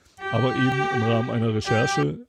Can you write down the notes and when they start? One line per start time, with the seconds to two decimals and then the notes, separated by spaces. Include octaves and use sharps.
0.20 G4
1.65 G4